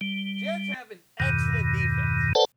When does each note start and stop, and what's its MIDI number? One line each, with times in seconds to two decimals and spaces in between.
0.01 0.74 55
1.20 2.33 40
1.20 2.33 43
1.20 2.33 47
1.20 2.33 51
2.35 2.45 69
2.35 2.45 71
2.35 2.45 72
2.35 2.45 74
2.35 2.45 78
2.35 2.45 81